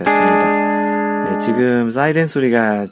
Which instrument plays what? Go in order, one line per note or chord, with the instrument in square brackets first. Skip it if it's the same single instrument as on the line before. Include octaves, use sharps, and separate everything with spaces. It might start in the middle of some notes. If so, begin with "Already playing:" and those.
[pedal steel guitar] G#3 D4 G#4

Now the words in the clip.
갔습니다. 네, 지금 사이렌 소리가